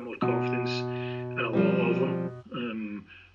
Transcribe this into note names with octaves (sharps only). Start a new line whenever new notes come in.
B2
F3 G3 C4